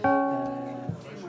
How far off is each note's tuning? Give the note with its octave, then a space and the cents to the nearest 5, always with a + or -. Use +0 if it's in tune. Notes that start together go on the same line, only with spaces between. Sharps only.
C#4 +0 G5 -35